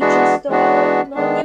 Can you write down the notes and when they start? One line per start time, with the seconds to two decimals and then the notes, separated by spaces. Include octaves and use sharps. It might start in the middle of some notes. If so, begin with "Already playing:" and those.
Already playing: E3 G#3 B3 D4 F#4
0.48 E3 G#3 B3 D4 F#4
1.15 D#3 G#3 B3 D4